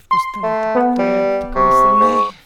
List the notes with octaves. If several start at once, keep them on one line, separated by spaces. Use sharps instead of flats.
C6
A3
B3
G3
C3 C#6
G#2